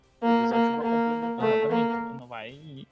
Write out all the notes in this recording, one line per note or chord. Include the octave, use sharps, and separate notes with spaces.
A#3
A#3
A#3
A3
A#3